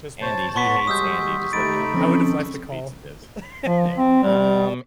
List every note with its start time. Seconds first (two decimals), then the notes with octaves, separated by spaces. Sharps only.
0.22 C5 C#5 A5
0.56 B3 C#5 F#5 C6 C#6 B6
0.87 G3 G#3 F#4 D#6 E6 G6
1.23 G3
1.53 A3 D#4 G4 B5 A6 D7
1.94 F3 C4 C#4 A4
3.68 F3
3.98 C4
4.23 G3